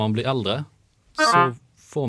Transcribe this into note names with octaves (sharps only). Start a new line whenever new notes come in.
D#4
A#3
F3